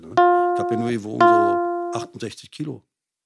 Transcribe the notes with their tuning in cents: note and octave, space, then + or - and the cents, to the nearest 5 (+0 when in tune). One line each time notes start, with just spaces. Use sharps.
F4 +20
F4 -5